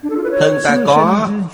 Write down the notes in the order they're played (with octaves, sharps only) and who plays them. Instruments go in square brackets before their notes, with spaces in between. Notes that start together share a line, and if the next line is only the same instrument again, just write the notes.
[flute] D4
A4
F4
B4
C#5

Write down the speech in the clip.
Thân ta có,